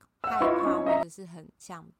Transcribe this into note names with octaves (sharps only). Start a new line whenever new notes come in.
F#5 E6
E4 F4 B4 D#5 C#6
C#4 D#4
D#5 E5 A#5